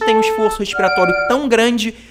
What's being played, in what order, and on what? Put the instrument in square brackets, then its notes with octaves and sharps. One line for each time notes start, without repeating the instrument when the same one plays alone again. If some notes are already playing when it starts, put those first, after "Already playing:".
[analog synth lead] A4
[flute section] D5 F#5 F6
[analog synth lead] D7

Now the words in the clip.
tem um esforço respiratório tão grande